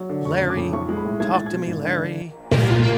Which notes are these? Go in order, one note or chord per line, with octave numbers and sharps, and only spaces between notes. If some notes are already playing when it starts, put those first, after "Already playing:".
Already playing: F#3
D3
F1 C#6
C#3
D6
F2
B1 C#6
G#3
B5
A2
B1 G#6
G#3 A6
G#6
B2
G#1
D3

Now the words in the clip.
Larry, talk to me, Larry.